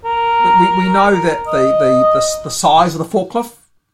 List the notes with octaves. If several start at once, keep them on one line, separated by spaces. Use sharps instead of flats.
A#4
D#5